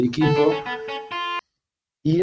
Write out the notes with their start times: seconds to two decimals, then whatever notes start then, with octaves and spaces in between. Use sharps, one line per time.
0.21 B3 A4
0.37 D4
0.52 C#4
0.66 B3
0.89 C#4
1.12 F4